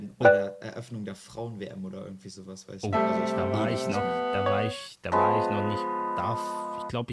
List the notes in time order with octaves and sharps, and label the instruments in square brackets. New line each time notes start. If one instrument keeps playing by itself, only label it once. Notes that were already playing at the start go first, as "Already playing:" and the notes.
[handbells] B4 D5 G5 F#6
[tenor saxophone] C3 [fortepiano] G3 A3 E5
[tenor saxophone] B3
[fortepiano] C#5
[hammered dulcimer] F3 G#3 B3